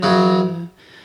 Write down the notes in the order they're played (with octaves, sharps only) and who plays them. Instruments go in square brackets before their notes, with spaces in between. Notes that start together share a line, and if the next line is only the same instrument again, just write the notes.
[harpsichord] F#2 C#3 F#3